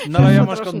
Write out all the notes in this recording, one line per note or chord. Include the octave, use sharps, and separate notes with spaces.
C#3 G#3 B3